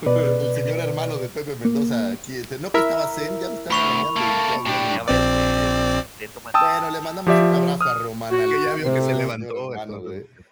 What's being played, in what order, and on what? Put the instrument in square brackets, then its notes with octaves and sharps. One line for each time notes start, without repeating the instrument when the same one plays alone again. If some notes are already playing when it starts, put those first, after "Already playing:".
[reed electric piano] B2 B4 D5
A#3
[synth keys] E4 A#4 E5
[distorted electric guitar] D2 [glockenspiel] B5 C#6 F7
[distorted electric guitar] A3 A#3 [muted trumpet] A5
[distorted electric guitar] A2 D4 [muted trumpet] G4
[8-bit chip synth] A#1 C4 D5
[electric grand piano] G5 A5 D#6 E6
F3 G4 D5 E5
D#6 F6
[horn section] F#4
C3